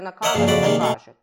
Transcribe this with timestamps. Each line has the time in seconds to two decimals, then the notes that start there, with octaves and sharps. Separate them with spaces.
0.23 A#4 C#5 D#5 E5 F#5 A#5
0.35 G2 A#2 C#3 F3
0.47 F2 C#3 F#4 D5 B5
0.63 C3 D#3 G3 G#3 A#3
0.81 B2 A3 C#6